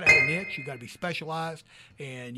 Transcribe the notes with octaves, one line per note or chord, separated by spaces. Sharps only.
C7 D#7